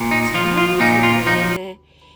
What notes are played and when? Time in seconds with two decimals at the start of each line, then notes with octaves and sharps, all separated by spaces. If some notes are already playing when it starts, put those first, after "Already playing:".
Already playing: A#2
0.11 D#4
0.34 F3 F4
0.58 F4
0.80 A#2 D#4
1.03 F4
1.26 F3 D#4